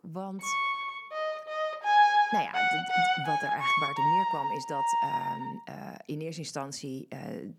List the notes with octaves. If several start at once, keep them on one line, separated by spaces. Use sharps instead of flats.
C#6
D#5
D#5
G#5
F#5
F#5
G#5
C#6
A#5
A#5